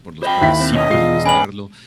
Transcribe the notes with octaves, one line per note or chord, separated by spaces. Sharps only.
C5 D#5 G5 B5
D#2 E4 B6
C4
B2 B3 C#4 D#5
E1 F4 C7
C#4 B4 G#5 F#7